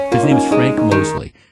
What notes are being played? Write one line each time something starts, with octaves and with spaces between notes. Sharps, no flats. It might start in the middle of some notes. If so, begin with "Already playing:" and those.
Already playing: C#4
A#3 F4
D#4
C#4
G#3 D#4
D#4
D#3